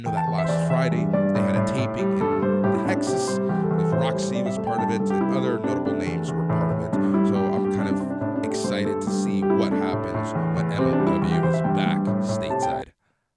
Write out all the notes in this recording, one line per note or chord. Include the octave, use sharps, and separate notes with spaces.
E2 G5
A5
E2
E5
C5
E2 D5
E2 E5
G2
G2 D5
A2
A2
A2
G3
G2 A4
G2 C5
A2 G4
E4
A2 D4
D4
C3 G4
G3 C5
E2 G4
A4
E2
A4
A2 C5
G3
C3 D5
E5
A3
G5
G2 A5
G2 A4
G4
C3 E4
A3
C3 D4
A3 D4
E2
E2
A2
A2
G2 D4
G3 E4
G2 G4
G4
G2
G4
C3 D4
D4
C3 C4
D4
A2 D4
D4
A3
G4
G2 C5
G2 A4
G2 G4
G2
G4
C3 E4
A3 D4
A2
A2
E2
E2
C3 C4
D4
G3
E4
E2
G4
E2 C5
E5
G2 G5
G2
A2
A2
C3 A5
G5